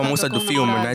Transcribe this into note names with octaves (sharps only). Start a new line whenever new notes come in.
E7
G7
B5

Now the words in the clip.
a moça do filme, né?